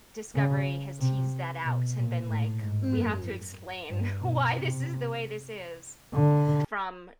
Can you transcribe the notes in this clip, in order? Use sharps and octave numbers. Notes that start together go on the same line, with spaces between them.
C#3
C3
B2
A#2
A2
G#2
F#2
G2
B2
C3
D3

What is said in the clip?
Discovery has teased that out and been like, we have to Mm. explain why this is the way this is from